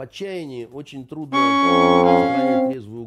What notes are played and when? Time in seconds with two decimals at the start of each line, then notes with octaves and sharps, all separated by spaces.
1.32 C#4 C#6
1.64 F2
2.05 C#4 F5
2.35 C4